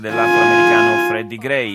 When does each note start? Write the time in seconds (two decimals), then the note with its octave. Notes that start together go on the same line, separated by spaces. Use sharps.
0.14 F4 G#5